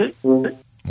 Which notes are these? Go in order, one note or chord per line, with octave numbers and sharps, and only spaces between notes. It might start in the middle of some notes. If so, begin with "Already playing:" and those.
C3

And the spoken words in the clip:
Ouais.